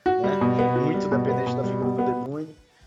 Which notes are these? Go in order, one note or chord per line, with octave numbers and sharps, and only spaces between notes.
F#4
G3
B2
B3
F#4
G3
B2
B3
B2
G3
B2
B3